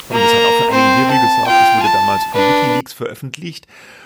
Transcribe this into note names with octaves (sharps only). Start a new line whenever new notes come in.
A#3 A#5
C4 C5
A5
F4 G5
A5
D4 B4